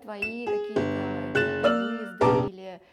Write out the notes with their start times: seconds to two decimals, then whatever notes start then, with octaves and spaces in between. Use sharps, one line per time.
0.22 E7
0.46 G#4
0.76 G1
1.35 F#1 F#6 A6 E7
1.63 A#3 D5 E6 F6 F#7
2.21 F1 A#1 B3 A5 A#5 D6